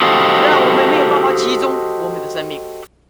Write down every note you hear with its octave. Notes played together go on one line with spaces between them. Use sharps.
F#4 G4 A4 C5 D#5 F5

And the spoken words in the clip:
让我们没有办法集中我们的生命。